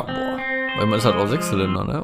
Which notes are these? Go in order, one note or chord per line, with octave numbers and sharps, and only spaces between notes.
C4
C4
C5
G#3
F3
C4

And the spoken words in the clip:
Boah. Weil man ist halt auch Sechszylinder, ne?